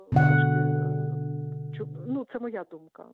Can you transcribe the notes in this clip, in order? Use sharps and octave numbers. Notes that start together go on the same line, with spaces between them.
B2 D3 F#5